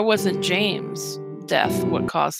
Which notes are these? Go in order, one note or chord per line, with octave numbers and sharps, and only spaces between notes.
D3 D#3 G3 G4
F#2 B2 F#3 G3 E4